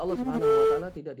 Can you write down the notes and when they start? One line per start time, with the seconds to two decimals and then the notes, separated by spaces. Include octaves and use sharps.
0.09 F4
0.17 B3
0.25 C4
0.33 A#3
0.41 A4